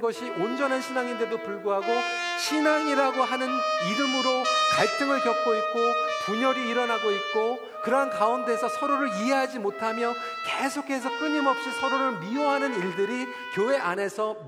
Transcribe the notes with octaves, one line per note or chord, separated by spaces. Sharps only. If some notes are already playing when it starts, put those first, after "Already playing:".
E4
F4
A4
D5
D#5
D5
D#5
E5
D#5
D#5
D5
D#5
E5
A#4
A4
B4